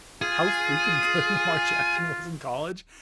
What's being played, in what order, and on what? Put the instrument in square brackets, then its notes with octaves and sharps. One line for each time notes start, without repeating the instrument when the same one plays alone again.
[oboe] F4 [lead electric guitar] G#4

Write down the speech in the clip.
how freaking good Lamar Jackson was in college.